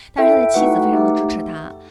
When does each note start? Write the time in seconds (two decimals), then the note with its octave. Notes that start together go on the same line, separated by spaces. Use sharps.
0.18 E4 A4 E5 G5
0.54 A3 D#4 F#4 B4 F#5
0.92 A3 D#4 G4